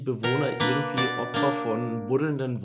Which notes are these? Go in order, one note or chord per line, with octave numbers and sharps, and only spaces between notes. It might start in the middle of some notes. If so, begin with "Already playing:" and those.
B2 A#4
A#3 D4 B4
B2 D5
A#3 D4